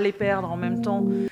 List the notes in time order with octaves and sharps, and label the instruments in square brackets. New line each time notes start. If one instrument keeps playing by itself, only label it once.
[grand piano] B2
A#3
G3